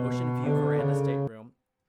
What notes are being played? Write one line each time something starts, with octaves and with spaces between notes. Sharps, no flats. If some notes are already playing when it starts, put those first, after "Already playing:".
Already playing: B2
D3
C#3